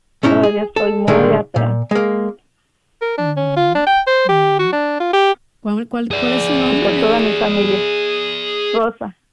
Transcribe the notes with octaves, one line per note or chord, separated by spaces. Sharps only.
B1 G#2 C#4 D#4 E4
G#4
A4
A#2 D3 D#3 G3 G#3
A#2
G#3 A#3
A#4
D4
C#4
F4
D4
G5
C5
G4
F#4
D4
F4
G4
G#4 D5